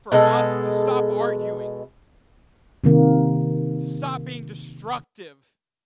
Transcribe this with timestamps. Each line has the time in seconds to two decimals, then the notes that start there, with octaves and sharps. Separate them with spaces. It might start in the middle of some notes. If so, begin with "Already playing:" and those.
0.12 B2 G#3 A4
2.84 C3 D#3 A#3